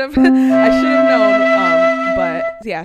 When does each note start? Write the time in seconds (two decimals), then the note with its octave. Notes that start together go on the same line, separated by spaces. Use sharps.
0.17 C4
0.50 E5